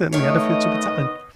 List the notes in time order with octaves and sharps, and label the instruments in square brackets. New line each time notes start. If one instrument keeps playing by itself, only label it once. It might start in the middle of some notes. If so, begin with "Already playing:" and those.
[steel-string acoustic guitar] D#3 C#5 [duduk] A3 [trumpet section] B3 D#5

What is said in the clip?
mehr dafür zu bezahlen